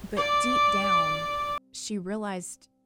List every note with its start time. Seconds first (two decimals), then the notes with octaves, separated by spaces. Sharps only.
0.17 D5 D6